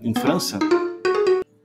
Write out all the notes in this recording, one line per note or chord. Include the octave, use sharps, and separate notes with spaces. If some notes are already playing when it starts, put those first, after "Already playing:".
B3
C#4
D#4
F4
F#4
G#4
F#4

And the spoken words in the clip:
em França,